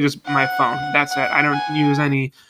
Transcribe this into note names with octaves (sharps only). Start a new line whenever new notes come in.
F#5
F#5
G#5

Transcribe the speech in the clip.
just my phone. That's it. I don't use any